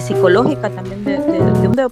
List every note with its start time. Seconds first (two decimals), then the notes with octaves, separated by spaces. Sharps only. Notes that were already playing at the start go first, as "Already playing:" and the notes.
Already playing: B2
0.12 G4
1.06 C#4
1.16 D4
1.28 E4
1.39 E2 B2 F#3 A3 F#4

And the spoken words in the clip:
psicológica también de, de, de, un